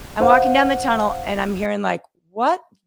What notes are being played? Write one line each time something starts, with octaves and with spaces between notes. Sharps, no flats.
C5 F5 F#5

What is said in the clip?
I'm walking down the tunnel and I'm hearing like, what